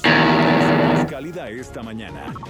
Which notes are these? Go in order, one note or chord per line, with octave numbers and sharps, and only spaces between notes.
E2 D#3